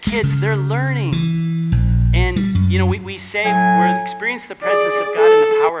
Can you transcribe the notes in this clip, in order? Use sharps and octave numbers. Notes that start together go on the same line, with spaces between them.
G#3
C#3
E3
A#1
G3
F#2
A2 F#3 G#5
G#4 D5
A4